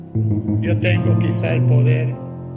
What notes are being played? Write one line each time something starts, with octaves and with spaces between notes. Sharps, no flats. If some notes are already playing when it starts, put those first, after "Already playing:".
A2
G#2
G#2
G#2
A2
A2
A2
B2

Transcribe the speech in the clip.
Yo tengo quizá el poder,